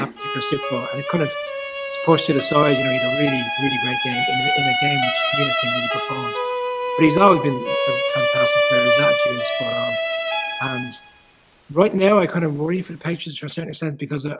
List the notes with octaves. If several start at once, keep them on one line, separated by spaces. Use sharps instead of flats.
G#4
C#5
D5
C#5
E5
G#5
F#5
E5
G#4
B4
C#5
D5
E5
G#5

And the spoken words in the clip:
that particular Super Bowl, and it kind of pushed to the side. You know, he had a really, really great game in a, in a game which neither team really performed. But he's always been a fantastic player. His attitude is spot on. And right now, I kind of worry for the Patriots to a certain extent because I,